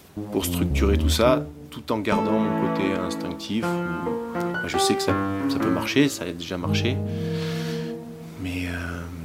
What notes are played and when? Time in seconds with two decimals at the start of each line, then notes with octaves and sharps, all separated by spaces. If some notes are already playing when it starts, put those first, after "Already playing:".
0.17 G#2
0.42 F2
0.70 C#2
0.90 D#2
1.25 D3
2.12 E3 G#3 A3 C#4 A4
3.63 F3
4.06 A#3
4.35 F3
4.54 F#6
4.74 G4
5.08 G2
5.40 C#3
5.60 A2
6.62 G2 D#3 G#3
7.00 E3 A#3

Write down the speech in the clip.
pour structurer tout ça, tout en gardant mon côté instinctif ou je sais que ça, ça, peut marcher, ça a déjà marché. Mais euh,